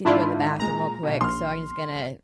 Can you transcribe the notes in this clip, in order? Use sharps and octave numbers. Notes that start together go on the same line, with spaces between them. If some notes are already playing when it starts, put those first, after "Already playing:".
G#1 G#2 D4 E4 F4
A#2 G#3 A#5
B1 B2
A#1 C6 F6